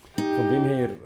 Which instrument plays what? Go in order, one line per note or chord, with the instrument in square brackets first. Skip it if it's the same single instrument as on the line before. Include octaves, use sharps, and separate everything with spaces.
[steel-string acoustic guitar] D#4 [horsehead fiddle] G4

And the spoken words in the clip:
Von dem her